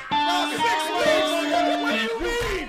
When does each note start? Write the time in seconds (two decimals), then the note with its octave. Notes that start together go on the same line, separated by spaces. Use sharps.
0.11 D4 A5
0.59 D#4 A#5
1.01 D5
1.06 D4 D#5
1.53 F5
1.91 A3